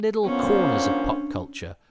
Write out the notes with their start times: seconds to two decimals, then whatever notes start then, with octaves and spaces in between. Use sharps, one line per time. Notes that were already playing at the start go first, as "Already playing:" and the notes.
0.24 A#2 D3 F3 B3 C#4
0.82 D4